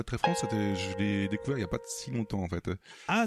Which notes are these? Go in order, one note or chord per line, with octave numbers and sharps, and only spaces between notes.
A#4 C5 G#5